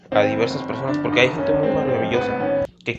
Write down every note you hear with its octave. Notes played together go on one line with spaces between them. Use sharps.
D#3 C4
G1
G1
G1
D3 D4
F#1
D#4
F#1
C#4
D3
G#3 C4
G#2
C4
F3
B3
A1
D#3 C#4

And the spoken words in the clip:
a diversas personas, porque hay gente muy maravillosa que